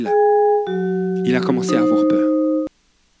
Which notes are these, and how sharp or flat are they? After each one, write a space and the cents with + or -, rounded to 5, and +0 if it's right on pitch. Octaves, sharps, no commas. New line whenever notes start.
G#4 +15 G#5 -45
F#3 -30 F#4 +40
D#4 +0 C5 +10